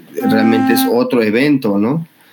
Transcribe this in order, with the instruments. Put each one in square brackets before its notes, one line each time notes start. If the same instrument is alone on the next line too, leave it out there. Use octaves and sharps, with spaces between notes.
[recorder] C4